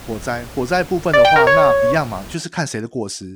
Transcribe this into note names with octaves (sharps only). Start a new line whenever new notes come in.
D5
G5
A#4
C#5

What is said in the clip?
火灾，火灾部分的话，那一样嘛，就是看谁的过失。